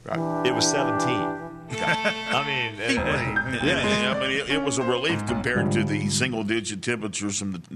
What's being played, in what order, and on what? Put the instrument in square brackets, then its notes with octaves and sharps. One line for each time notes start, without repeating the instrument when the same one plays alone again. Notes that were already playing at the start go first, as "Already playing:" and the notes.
[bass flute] E3 [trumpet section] D4 G4
[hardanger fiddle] A3 A4
[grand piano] E1
G6
F#1
G#3
D5
F7
C#4
C5
G#2
B1
[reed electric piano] C2 G#2 D3 F3 G3 G#3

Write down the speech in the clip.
Right. It was 17. I mean, Heat uh, wave. yeah. I mean, it, it was a relief compared to the single digit temperatures from the